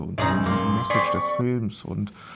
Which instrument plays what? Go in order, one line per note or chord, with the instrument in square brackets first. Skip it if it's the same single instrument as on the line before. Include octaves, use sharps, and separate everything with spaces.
[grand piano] B1 F#2 A#5 [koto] D#4 G#4 D5
[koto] A#3 [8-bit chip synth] C6 D6
[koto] C4 G#4 [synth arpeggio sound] D5 C#6 [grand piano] B6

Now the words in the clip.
und so und um die Message des Films und